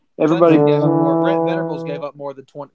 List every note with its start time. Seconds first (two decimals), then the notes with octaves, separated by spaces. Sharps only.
0.48 D3
0.83 E3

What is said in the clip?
everybody, Clemson gave up more. Brent Venables gave up more than twenty.